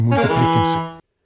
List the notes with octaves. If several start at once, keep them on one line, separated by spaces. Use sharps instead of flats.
C#4
A#3
G#3
E3